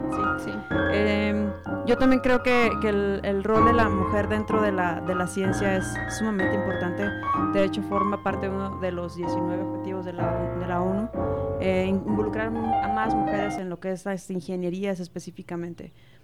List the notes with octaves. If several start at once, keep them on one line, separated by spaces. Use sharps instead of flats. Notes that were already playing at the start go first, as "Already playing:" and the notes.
Already playing: C#2 C3 F3 C4 D#4
D#6
F6
F2 D#3 G3 A#3 C#4 G#6
G6
G#6
G2 G3 C#4 F6
F6
D#6
F6
D#6
C#6
D#2 C#3 G#3 D#4 D#6
G1 F2 D#3 G#3 C#6
C6
G2 G3 C4 D#4 C6
F6
D#6
F6
A#1 A#2 G#3 D#4 G6
G#6
G6
G6
A#6
G#6
G#2 F3 C4 D#4 A#6
G#6
G6
C#6
G2 D#3 G3 D#6
C#6
C6
F2 C3 G3
G#2 F3 C4 D#4 A#5
C2 A#2 F3
G1 F2 C#3 G3 C#4
A#1 G#2 G3 A#3 A#5
G#5
G5
F5
G5
C#2 C3 D#3 G5
D#5
F5